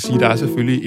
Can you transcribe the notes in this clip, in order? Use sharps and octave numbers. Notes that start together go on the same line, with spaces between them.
A3
F#3
E3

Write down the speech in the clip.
sige, at der er selvfølgelig